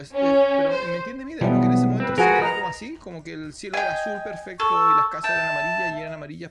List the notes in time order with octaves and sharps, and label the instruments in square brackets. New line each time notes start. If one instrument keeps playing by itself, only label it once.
[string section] C#4
C5
[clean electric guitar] B1 [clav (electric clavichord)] E3 F3 G3 [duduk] B3
[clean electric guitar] C4 [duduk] B4
[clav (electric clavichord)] F3 [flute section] F#4 G#4 [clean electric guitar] A#4
[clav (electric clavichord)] D#5 [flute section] A#5
[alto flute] D#5 [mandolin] G5 G#5
[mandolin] A4 [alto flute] C#6
[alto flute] E5 [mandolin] G5 [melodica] A5